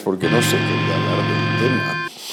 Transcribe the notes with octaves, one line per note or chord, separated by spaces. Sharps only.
A2 D#3 F4 G6